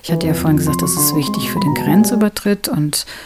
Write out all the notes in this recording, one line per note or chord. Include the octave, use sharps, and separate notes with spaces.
E3
F2
F2
F2
F2 C6
F#3 C#6
D3 C6
C4 B5
G#3 C6
C#6
B2 C6
G#3 B5
B2 A#5
A5
G#3 G#5
G3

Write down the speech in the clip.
Ich hatte ja vorhin gesagt, das ist wichtig für den Grenzübertritt und